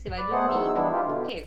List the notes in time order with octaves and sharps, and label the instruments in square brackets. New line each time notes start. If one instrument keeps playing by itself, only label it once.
[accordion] B4 D5
G#3 A3 B3 G#4 C5 F#5
E2 D#3 F#3 E6
E3 G3 G#3 B3 D4 E4
F4 G4
B2 D3